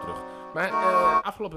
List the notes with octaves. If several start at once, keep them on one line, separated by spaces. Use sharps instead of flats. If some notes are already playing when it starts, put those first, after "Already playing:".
Already playing: F#3 C4 D#4 F#4 D5
A3 D#4 F#4 A#4